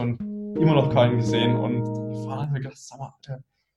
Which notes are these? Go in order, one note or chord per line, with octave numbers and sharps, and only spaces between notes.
G#3
D#4 F#4 A#4
A#2
G#3 D#4 A#4